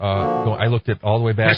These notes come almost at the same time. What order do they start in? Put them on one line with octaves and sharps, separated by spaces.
F#4 D3 A#3 F3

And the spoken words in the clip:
Uh, go, I looked at all the way back.